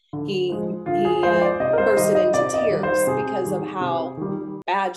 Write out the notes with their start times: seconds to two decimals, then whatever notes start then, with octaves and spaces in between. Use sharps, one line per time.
0.13 D3
0.49 F3 G#3
0.86 D3 F4
1.05 G#4
1.23 F3 G#3 C5
1.42 D5
1.60 C3 D#5
1.73 A#4
1.78 C5
1.97 D#3 G3 D#5
2.15 D#5
2.34 C3 D5
2.54 D#5
2.58 D5
2.71 D#3 G3
2.83 C5
3.07 C3 G#4
3.45 D#3 G3
3.81 C3
4.17 D#3 G3